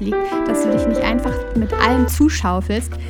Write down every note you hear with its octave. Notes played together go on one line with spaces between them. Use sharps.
G4
E4
D4
C4
C4
B4
A4
B4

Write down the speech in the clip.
liegt, dass du dich nicht einfach mit allem zuschaufelst,